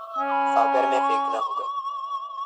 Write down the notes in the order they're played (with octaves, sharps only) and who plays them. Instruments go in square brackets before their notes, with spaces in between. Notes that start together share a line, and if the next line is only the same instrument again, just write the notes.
[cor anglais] C#4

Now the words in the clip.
सागर में फेंकना होगा।